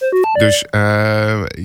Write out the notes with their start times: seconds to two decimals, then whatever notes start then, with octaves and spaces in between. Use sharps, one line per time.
0.01 C5
0.12 F#4
0.24 A5
0.35 D5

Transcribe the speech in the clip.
Dus uh,